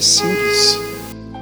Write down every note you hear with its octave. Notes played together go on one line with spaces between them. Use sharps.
G#4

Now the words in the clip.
simples